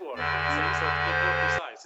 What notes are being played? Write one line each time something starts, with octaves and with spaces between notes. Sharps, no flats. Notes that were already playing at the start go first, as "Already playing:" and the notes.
E2 D3 D5
D5
C5